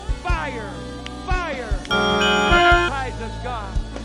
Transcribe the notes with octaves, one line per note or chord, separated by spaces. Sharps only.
F#3 G#3 G#4 D6 F6
G6 D#7 F#7
F4 F5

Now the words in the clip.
Fire, fire. Baptize us, God.